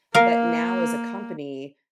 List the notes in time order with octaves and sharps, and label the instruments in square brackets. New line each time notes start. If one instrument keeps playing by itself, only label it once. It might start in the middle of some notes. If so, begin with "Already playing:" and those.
[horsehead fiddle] A#3 [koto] A#4 F5